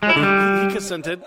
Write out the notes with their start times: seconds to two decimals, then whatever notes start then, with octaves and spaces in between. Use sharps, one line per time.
0.03 G#3
0.09 E4
0.16 D3
0.23 G3